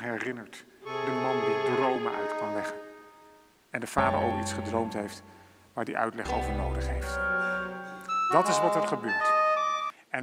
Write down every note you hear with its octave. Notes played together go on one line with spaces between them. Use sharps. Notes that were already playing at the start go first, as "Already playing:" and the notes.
C3 G#4 A4 C#6
D#4
F#2 G#3 C#5 G5 A5
C2 G3 B3
F#3 C5 C#5 G5 F6
E6
F#4
G#3
A5
D#5
D6